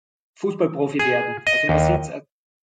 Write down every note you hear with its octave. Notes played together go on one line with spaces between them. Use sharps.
G#4
D#5
D#2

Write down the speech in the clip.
Fußballprofi werden. Also man sieht ein,